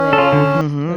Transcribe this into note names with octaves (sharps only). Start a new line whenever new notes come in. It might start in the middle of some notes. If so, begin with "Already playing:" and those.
Already playing: C#4
A4
F4
D3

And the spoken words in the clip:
de lo